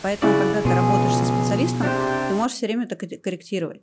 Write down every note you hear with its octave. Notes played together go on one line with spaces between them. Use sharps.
C#3 F#3 E4 F#4 D5
C#2 B2 F3 G#4
C3 D4 G4 C5